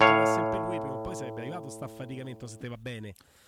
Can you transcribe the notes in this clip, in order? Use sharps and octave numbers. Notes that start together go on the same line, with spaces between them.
A2 C#5 F5